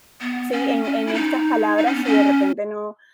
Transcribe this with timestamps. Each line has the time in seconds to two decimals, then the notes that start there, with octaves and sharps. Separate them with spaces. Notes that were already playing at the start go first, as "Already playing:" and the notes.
0.21 B3
0.52 C#4
0.84 C#4
1.07 E4
1.14 D#4
1.78 D#4
1.87 C#4
1.95 B3
2.04 C#4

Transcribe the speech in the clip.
¿sí? en, estas palabras si de repente no,